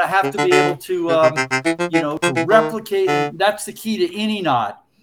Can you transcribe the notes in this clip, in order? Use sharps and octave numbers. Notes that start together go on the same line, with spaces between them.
C#3
D3
D3
C#3
C3
C3
C3
E3
F3
E3
F3
E3
D#3
D3